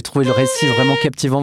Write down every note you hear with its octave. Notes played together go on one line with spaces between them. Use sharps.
C5
A#4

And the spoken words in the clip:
trouvé le récit vraiment captivant,